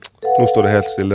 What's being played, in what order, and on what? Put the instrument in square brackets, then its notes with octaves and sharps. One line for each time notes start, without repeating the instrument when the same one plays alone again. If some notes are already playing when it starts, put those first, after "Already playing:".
[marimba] A4 B4 F5 F#5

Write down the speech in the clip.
Nå står det helt stille.